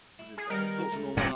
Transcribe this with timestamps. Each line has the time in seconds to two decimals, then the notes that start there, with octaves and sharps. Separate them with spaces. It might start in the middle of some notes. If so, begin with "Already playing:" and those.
0.19 E4
0.38 G#4
0.50 D#3 G3 B3 A#4
0.92 C#2 A3
1.17 G2 A#2 F#5